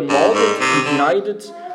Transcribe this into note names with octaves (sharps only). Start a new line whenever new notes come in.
G2
G#2
C3
D3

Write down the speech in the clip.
mordet und neidet